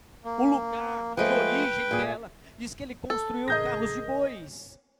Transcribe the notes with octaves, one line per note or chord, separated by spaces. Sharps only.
A#3
F3 G#3 A3 B4 G5
A#2 G#4
A4
A1 C#3 G#4 A#4 D#5 G6 A#6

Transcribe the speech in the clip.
o lugar de origem dela, diz que ele construiu carros de bois